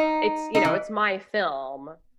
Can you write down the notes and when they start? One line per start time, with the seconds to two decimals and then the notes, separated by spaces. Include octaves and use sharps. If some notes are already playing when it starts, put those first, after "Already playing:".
Already playing: D#4
0.55 D#4
0.65 E3